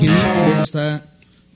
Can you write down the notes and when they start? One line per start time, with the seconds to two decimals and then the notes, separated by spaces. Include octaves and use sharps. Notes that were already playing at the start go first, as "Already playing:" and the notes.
Already playing: G#3
0.08 G#2
0.25 F#3
0.35 F3
0.47 D#3